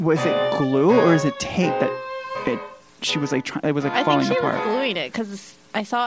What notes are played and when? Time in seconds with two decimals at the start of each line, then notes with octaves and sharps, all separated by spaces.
0.16 B2 G#3 C4 D#4 D5
0.89 B2 G#3 C4 D#4 C#5
1.62 B2 G#3 C4 D#4 C5
2.35 G#3 B3 D4
3.07 G#3 B3 D4
3.80 G#3 B3 D4 F4
4.53 G#3 B3 D4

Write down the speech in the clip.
was it glue or is it tape that it she was like trying it was like I think falling she was apart? gluing it because I saw.